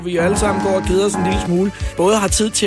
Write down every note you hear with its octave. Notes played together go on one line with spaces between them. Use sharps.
F2
F#2
G#2
F#2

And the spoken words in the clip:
vi jo alle sammen går og keder os en lille smule, både har tid til